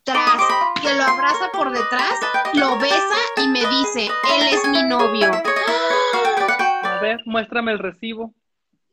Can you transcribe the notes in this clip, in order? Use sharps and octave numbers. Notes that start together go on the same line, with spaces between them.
D#4 D6
D#6
G4 C5 D#5 D6
B5
F4
A#4 C#5
F4 C6
A#4 C#5
G4
B4 D#5
G4 B5
A#5
B4 D#5 A5
G5
G4 D#5
F#5
A#4 C#5
A5
G4 A5
A#4 C#5
G#4 A5
B4 D#5
G#4
B4 D#5
C6
E4 B5
A#5
G#4 A5
C#5
G#5
E4
G#4 C#5
E4 G#5
E5
G#4 C#5 D#5
D#5
E4 E5
G#4 C#5
F#4 F5
G5
B4 D5 G5
F#5
F#4 G5
B4 D5